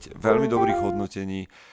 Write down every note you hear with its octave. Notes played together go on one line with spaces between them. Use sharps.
A#4
A3 A4
G4 G5
F4 F5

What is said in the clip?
veľmi dobrých hodnotení,